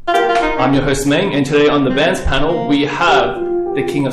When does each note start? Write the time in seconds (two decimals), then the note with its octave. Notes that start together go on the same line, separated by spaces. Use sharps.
0.08 F4
0.14 G4 A#4
0.29 F4
0.43 D#4
0.58 C#4
0.73 G#4
1.90 C4
2.48 A#3
3.07 G4
3.36 F4
3.66 G4
3.80 F4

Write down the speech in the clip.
I'm your host Meng, and today on the bands panel we have the King of